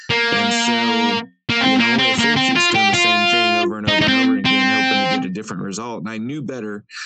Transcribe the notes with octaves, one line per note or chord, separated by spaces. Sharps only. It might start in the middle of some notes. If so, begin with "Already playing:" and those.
A#3
A#3
C4
A#3
C4
A#3
C4
F4
G4
F4
D#4
D#4
C4
C4